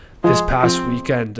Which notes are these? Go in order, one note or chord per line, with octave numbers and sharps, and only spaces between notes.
F3 G#3
F3 C4